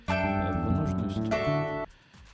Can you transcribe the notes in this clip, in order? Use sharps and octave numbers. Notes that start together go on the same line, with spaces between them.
F#2 D4 A4 E5 G5
G2
F#2
E2
F#2
F#2
G2
A2
D4 F#4 A4 E5
D3